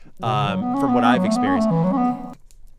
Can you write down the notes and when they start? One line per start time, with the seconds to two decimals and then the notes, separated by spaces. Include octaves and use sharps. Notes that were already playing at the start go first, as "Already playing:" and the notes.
0.25 B2
0.34 C#3
0.47 F#3
0.61 B3
0.74 C#4
0.88 B3
1.02 B3
1.15 F#3
1.26 A3
1.36 B3
1.47 C#4
1.56 A3
1.70 E3
1.83 F#3
1.92 C#4
1.97 B3